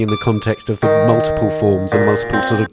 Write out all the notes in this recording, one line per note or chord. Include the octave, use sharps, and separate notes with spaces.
D6
D#3
A#2
C4